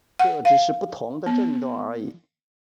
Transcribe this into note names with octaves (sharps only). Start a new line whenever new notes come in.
F#5
F5
B3